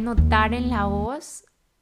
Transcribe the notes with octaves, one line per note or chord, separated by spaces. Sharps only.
D#2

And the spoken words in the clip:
notar en la voz